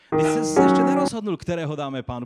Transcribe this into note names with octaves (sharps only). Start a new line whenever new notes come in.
D#3
F#3 C#4 F#4